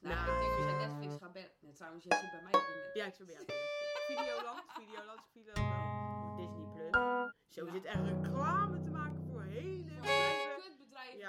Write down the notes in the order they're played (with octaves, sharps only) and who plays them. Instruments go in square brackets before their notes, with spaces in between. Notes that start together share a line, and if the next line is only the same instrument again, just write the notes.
[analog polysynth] A#1
[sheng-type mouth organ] C5
[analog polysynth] D3
[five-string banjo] G#5
C#5
[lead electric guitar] D5
[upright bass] G2 B2 [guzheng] G#3
[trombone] B3 [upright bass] C4 [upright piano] F6
[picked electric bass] F#2 D#3 F#3
[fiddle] G#4 C#5